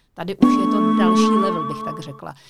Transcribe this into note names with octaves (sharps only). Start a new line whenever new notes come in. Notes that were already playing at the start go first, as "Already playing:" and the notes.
A3 B3 D4 C#6